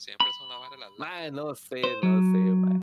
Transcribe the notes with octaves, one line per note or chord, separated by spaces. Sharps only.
B5
C5
F#3